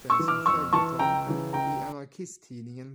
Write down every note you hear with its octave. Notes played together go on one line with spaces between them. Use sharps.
C#6 E6
E3
D6 F6
F2 C#6 E6
E3 A5 C#6
C#2 G5 A#5
C#3 E3
C#2 G5 A#5